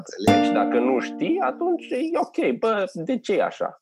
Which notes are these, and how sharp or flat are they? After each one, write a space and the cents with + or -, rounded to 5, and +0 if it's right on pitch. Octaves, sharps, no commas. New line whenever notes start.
A#3 +0 D4 +10 F5 +0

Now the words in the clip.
Deci dacă nu știi, atunci e ok. Bă, de ce e așa?